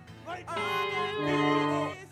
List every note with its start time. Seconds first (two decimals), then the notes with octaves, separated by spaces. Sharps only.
0.57 G3 G#4 C6
1.19 D3 D#5 C6